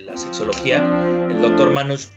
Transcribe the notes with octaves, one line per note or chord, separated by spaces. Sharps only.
F3 C4
F3 C4 D4
F3 A3 D4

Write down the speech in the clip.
la sexología, el doctor Magnus,